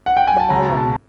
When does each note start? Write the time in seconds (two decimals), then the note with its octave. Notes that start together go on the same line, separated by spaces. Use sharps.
0.06 F#5
0.17 G5
0.27 G#5
0.40 A5
0.50 C#2 A#5
0.69 B2
0.77 A5